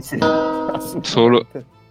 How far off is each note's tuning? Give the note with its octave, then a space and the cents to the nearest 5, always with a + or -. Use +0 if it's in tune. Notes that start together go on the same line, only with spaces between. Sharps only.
C4 +0 D#4 +15 B4 -35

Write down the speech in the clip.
sì, assolutamente.